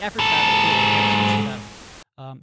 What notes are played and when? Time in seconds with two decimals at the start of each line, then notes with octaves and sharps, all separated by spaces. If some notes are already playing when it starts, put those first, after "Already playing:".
0.19 G#2 A4